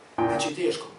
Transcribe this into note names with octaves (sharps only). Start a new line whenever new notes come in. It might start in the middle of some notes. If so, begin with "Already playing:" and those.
A#2 G5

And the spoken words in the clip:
Znači, teško.